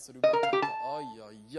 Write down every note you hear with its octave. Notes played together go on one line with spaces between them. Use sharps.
D#5
A#4
F5
G4
A5